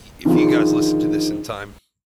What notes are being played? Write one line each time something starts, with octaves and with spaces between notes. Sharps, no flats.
D3 D#3 F3 F4 G#4